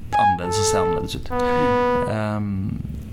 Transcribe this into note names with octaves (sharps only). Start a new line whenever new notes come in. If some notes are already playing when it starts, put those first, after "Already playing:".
G#5
A4
B3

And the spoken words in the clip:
annerledes og se annerledes ut. Um,